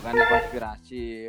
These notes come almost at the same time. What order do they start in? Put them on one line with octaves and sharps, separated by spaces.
A#4 A5 F5